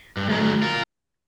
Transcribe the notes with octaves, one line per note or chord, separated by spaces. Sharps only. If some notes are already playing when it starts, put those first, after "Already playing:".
G2
D2 F#3
F4 A#4